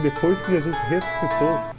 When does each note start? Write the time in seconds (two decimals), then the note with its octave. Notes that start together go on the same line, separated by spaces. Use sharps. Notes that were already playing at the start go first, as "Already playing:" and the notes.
Already playing: D4
0.16 A4
0.44 F#4
0.73 G#4
1.01 E4
1.30 A3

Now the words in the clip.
depois que Jesus ressuscitou,